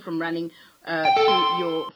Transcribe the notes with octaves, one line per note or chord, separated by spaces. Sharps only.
G5
A4
C6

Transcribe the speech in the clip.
from running uh, to your